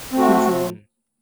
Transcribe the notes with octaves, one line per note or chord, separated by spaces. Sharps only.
A3 C4 F#4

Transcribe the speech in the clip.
就是说，